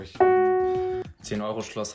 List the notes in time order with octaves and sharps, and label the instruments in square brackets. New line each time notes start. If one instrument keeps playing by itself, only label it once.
[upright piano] F#4